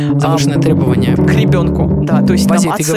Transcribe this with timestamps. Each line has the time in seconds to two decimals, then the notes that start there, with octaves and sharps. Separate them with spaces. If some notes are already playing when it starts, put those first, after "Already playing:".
Already playing: D3
0.09 C#3
0.24 C#3
0.40 C#3
0.55 C#3 E3
0.66 E3
0.71 F#2
0.77 E3
0.86 F#2 D3 F#3
0.97 E3 G3
1.02 C#3
1.07 D3 F#3
1.18 E2 D3 F#3
1.34 C#3
1.49 D2
1.64 D2
1.79 F#2 E3
1.90 E3 G3
1.96 D3
2.11 C#3 G3 B3
2.27 E2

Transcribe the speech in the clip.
а, Завышенное требование. к ребенку. Да, то есть В Азии там ты оценки.